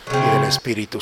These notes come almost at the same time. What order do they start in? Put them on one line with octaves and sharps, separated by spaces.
F#3 C#3 C4 E4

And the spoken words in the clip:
y del Espíritu